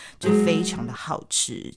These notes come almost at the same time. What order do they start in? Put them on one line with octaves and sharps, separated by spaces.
F3 G#3 F#3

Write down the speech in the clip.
就非常的好吃。